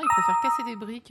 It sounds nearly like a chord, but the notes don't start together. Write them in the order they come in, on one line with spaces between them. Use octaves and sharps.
E6 D#6 A#5